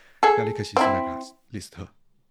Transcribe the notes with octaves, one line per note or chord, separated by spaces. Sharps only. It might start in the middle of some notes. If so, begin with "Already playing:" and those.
G#4 A4
C4 E4